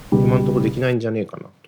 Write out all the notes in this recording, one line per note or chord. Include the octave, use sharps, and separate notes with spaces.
C#2 B2 G3